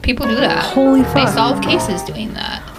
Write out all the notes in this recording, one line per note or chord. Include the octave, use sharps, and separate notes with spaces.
C#5
E3
F#6
F#4
A4
D#1
D2
C#3
G2
A#1
A#5
G4